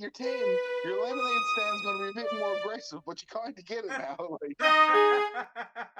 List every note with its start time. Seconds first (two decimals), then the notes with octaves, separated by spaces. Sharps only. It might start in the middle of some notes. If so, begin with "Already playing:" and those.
0.23 B4
1.16 D#6
2.25 D5
4.62 D#4 D#5
4.94 G#4